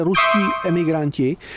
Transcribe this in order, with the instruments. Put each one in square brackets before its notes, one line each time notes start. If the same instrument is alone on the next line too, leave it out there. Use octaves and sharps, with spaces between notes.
[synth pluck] E5 C6 C#6 D#6 G6 D7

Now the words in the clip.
ruští emigranti,